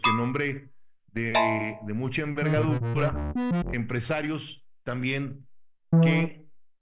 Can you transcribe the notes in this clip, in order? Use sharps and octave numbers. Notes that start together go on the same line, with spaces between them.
B5 D6 D#6 C7
D#5 E5 G#5 A5 B5 C6
D#3
A#2
B2
A#2
C#3
D2
B3
F3
F1
E3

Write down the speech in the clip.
que nombré, de, de mucha envergadura, empresarios también que